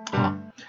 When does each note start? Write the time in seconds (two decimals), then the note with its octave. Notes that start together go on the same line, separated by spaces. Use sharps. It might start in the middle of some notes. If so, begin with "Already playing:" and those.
Already playing: A3
0.13 G2 D3 G3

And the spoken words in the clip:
哈，